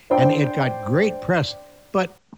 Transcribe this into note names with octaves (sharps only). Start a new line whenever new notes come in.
D4 C5 G5